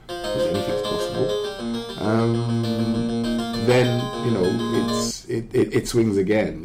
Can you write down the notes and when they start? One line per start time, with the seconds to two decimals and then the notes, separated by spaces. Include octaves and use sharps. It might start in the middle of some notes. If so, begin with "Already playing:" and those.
0.09 F3
0.24 G#2 D#4
0.39 F3
0.54 F3 D4
0.69 G#2
0.84 G#3 D4
0.99 F3
1.14 G#2
1.29 G#3
1.44 G3
1.59 A#2
1.74 A#3
1.89 G3
2.04 A#2
2.19 A#2
2.34 A#2
2.49 A#2
2.64 A#2 D4
2.79 A#2
2.94 A#2
3.09 A#2
3.24 A#2 D#4
3.39 A#3 F4
3.53 A#2 D5
3.69 G3 G5
3.84 G#3 G5
3.99 G#3
4.13 A#2
4.29 A#2
4.43 A#2 G#5
4.59 G#3
4.73 A#2 G#5
4.88 G#3 D5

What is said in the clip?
because anything's possible. Um, then you know it's it, it, it swings again.